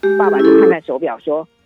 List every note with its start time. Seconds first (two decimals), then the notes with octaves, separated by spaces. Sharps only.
0.03 G#3 G4
0.24 G#4
0.35 C#4 E4
0.45 A4